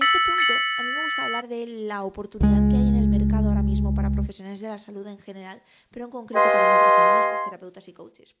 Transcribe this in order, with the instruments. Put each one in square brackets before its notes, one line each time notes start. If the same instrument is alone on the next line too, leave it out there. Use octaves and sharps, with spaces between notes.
[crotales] E6 A6 B6 C#7 F#7
A6 C#7 F#7
[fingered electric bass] C#2 G#3
[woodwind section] G4 B4 D#5 F5 G#5 C6